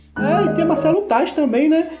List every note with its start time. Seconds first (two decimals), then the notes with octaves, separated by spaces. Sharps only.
0.16 D#2 D#3 G#3 F#6
0.32 D#6
0.47 D#5
0.61 D#5
0.76 D#3 C#5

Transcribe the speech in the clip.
É, e tem Marcelo Taz também, né?